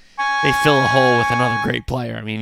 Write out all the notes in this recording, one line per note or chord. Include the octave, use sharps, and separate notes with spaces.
G#5 C#6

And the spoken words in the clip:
they fill a hole with another great player. I mean,